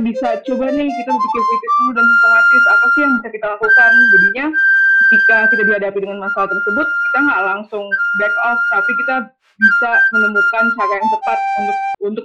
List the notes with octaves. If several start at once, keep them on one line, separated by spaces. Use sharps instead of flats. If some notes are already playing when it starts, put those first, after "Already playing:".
C5
D5
C5
F5
D5
F5
A5
C6
A5
D6
C6
D6
F6
F6
G6
G6
F6
D6
F6
G6
F6
G6
F6
G6
F6
F6
F6
C6
A5
G5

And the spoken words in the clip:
bisa coba nih kita berpikir kritis dulu dan sistematis apa sih yang bisa kita lakukan? Jadinya ketika kita dihadapi dengan masalah tersebut kita nggak langsung back off tapi kita bisa menemukan cara yang tepat untuk untuk